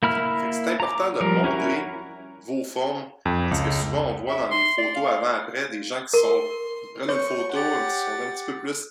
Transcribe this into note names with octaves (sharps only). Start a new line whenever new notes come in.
A#3 E4 B5 F6
A#5 D6
F3 G3 A#4
C#4 E4 F#4 A#4
F2
C#2
E5
C6
D5
F5
A#4 C6
C#5 C#6
G4 F#5 A6